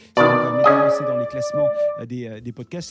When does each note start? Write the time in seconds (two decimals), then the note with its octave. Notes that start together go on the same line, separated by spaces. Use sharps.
0.17 B2 D#3 D5
0.64 C#4 G#4 D#5